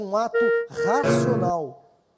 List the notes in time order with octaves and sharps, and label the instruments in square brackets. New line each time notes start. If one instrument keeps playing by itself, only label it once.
[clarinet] A#4
A#4
[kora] A#2 C#3 E3 [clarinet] C#5
[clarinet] A3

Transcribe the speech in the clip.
um ato racional,